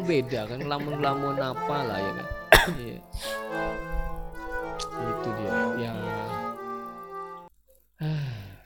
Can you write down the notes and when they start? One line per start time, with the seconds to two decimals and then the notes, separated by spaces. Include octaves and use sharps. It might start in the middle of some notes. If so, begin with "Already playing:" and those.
Already playing: C3
0.16 E3
0.43 E3
0.72 C3
0.91 G4
0.99 A2 G#4
1.27 F3
1.54 F3 A4
1.74 A#4
1.83 A2
1.92 D5
2.11 A2
2.38 F3
2.66 F3
2.94 A2
3.21 A2 C#5
3.49 E3 C5
3.77 E3
4.05 A2
4.33 A2 B4
4.47 B4
4.61 E3 A#4
4.74 G#4
4.89 E3 G#4
4.96 G4
5.04 G#4
5.16 A2 F#4
5.44 A#2 B4
5.72 F3
5.95 B4
6.00 F3 A#4
6.27 A#2 G#4
6.55 A#2 G4
6.83 F3
7.11 F3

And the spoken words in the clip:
beda kan ngelamun-ngelamun apa lah ya kan. Iya. Itu dia. Ya. Ah,